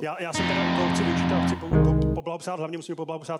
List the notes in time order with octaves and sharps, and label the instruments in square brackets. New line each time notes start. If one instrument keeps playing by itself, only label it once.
[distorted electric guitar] F2 D#4
[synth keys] C2 D#3 G#3